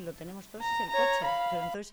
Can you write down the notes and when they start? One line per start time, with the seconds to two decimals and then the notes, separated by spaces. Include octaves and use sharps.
0.61 A#5
0.90 C#5 A#5
1.24 F5 B5